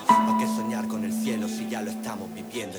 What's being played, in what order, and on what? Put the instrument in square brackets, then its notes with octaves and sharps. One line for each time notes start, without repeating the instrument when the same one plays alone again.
[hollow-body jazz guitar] A3 B5